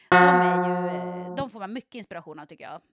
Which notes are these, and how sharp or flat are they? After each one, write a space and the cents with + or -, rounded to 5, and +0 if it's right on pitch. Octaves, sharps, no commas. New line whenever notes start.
F3 +35 F#4 -25